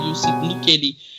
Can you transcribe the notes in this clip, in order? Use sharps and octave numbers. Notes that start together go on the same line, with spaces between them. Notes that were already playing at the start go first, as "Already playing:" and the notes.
Already playing: B2 G3 A#5
B2 G#5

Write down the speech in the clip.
E o segundo que ele